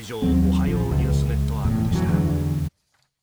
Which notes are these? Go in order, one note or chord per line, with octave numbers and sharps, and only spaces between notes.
D#2 F#3 C4
A#1 F3
C#2
E1 E2 A2
F2 E3 F#3
E2 D3